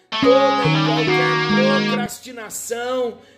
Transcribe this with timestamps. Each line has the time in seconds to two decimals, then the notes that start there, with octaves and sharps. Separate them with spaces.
0.13 A3
0.23 G#3 C#4
0.62 D#3 F#3
0.74 G3
0.85 G#3
0.96 A3
1.07 A#3 F#4
1.50 G#3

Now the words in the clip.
toda e qualquer procrastinação,